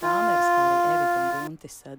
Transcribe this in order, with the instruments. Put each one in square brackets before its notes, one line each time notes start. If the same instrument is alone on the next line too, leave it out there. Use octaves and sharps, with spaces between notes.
[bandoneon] F4